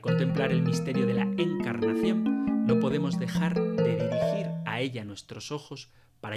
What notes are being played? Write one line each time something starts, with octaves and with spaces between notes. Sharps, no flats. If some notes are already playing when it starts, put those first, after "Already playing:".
E3 A#4 C5
G#3
A4 B4
E3
A#4
B3
G3 A#4
G3
F4
A#3
E4 A4
A3
C#4
A3
F3 A#4
F3
G#3
F3
A3 A4 B4
E3 A#4 C5
E3 B4 C#5
D#5
E3 D5 E5